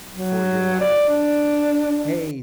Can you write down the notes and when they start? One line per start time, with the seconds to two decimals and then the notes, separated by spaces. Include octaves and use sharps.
0.15 F#3
0.80 D5
1.09 D4